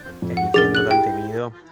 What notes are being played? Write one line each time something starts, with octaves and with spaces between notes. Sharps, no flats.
F2
F#5
F1 C#4 D4 G#4 A#4 A6 F7
F#6 F#7
E4 G4 G5